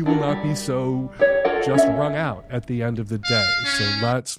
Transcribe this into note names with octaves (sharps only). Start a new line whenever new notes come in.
D4 F4 F#4 A#4
G3
G4 C#5
F4 F#4 A4 A#4 F#5
C#4 E5
F5
C#4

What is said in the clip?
will not be so just wrung out at the end of the day. So let's